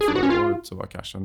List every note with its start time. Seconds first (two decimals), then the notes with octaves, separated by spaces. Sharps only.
0.01 G#4
0.08 D4
0.15 F#4
0.23 C#4
0.30 F4